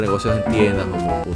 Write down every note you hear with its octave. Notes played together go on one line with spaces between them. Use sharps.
D#6
D5
D2
B4
F#3
F4
E3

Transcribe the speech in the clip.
negocios en tiendas o,